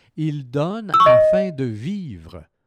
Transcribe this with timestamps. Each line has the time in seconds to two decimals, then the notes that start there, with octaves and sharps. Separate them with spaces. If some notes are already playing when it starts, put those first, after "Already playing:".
0.94 E6
1.00 C#6
1.06 D#5